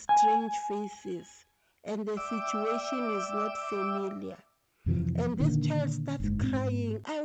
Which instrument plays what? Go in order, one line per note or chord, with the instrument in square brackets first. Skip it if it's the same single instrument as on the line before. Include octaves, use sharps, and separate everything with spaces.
[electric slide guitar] G#5
[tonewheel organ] D5 E5 G5 D6 E6
[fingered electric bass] F2 C3 E3 F3
A#2 D3 D#3
F#1 G#2
G#2 C4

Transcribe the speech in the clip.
strange faces, and the situation is not familiar. And this child starts crying, I